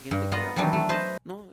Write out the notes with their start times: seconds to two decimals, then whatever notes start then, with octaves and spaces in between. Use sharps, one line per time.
0.11 G2
0.32 B3 F4 D#5 F#5 A#5
0.56 D#3 E3 F#3 G3 D4
0.73 A3
0.89 B4 C5 D#5 A5